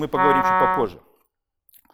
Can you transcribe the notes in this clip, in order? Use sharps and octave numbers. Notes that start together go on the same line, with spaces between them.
F#3
F#3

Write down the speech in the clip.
мы поговорим чуть попозже.